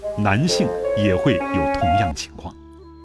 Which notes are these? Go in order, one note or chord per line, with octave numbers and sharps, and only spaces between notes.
G#3
F2
C#5
C#4
F5